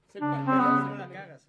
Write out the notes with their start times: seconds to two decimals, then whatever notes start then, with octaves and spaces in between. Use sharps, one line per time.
0.20 C#3 D4
0.46 C4
0.60 B3